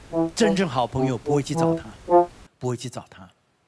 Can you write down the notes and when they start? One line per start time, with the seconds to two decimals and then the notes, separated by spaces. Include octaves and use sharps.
0.13 E3
0.41 E3
0.97 C3
1.25 D3
1.53 E3
2.09 F3